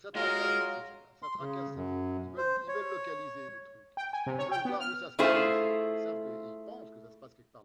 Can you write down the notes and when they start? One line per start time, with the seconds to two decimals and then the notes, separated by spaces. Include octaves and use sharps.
0.15 F#3 G#3 F4 A#4
1.23 C6
1.40 C#3
1.76 F#2
2.38 C5
2.68 C#5
3.97 G5
4.13 G#5
4.26 C3
4.39 C#5
4.51 G5
4.65 B3
4.80 F6
5.19 A3 E4 F4 G#4 C5